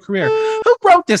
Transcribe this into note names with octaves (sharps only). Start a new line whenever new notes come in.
A4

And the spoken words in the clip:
career. Who wrote this?